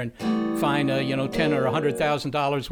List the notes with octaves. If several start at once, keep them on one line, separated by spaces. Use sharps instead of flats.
E3 G3 A3 B3
F#3 G#3 A#3 G#4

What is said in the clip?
and find uh, you know ten or a hundred thousand dollars